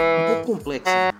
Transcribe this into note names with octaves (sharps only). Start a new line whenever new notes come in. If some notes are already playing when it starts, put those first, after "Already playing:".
Already playing: E3
F#3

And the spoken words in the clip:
um pouco complexa,